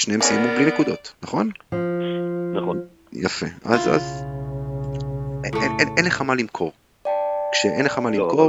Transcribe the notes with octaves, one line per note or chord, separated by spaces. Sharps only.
D#3 G#3 B3 A#4 C#5 D5
F3
B1 C#3 E4 F4
A2 A3
D5 G5 A5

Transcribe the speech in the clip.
שניהם סיימו בלי נקודות, נכון? נכון. יפה, אז, אז אין, אין, אין לך מה למכור. כשאין לך מה לא, למכור.